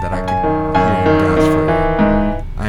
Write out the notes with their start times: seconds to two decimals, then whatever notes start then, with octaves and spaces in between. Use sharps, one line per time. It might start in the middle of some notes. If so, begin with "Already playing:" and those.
Already playing: A5
0.12 F#2
0.28 G#5
0.44 D#3
0.75 F#2 G#5
1.06 D#3
1.37 D#3
1.68 E3
1.99 G#2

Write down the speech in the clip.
that I could hear him gasp for air. I